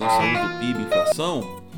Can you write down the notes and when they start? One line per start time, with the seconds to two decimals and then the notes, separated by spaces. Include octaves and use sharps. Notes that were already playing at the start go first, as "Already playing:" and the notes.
0.01 A2
0.19 E3
0.34 F4
0.91 D#5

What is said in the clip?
nós falamos do PIB, inflação,